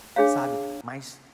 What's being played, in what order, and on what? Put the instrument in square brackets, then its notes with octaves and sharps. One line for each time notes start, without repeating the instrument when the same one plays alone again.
[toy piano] D4 G#4 C#5 F5